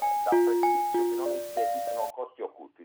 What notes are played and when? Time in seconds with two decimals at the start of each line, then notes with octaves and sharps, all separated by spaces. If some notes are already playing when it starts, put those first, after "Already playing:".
0.02 G#5
0.32 F4
0.63 G#5
0.94 F4
1.26 D5
1.57 F5
1.87 D5